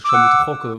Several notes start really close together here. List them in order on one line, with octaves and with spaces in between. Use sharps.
D6 E6 F#5